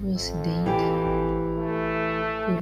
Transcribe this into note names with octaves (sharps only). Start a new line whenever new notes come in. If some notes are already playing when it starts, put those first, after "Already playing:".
F2
E3 G4
A3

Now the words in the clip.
o acidente por